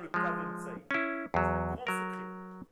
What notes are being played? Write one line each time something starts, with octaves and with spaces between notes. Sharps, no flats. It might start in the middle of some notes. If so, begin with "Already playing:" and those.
F3 G#3
C#4 E4
E2 F#3
F#3 A#4